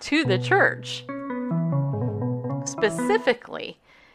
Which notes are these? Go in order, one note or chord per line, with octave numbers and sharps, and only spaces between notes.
B2
C#4
B3
E3
C#3
G#2
B2
G#2
B2
B2
C#3
E3
B3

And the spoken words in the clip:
to the church specifically